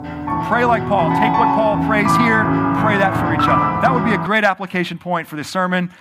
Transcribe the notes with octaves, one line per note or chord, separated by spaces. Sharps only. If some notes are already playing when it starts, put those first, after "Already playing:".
Already playing: E2 D3
A2 E3 A5 C#6
E2 B2
F#2 C#3 E3 G#5 B5
F#5 A5
G#5 B5
F#2 C#3 E3 A5 C#6
E2 C#3 E3
A2 E3 B5 D6
F#2 C#3 E3
A2 E3
E2 D3
E6
G#2 E3 B5 D6
F#2 E3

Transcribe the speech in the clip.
Pray like Paul. Take what Paul prays here, pray that for each other. That would be a great application point for this sermon.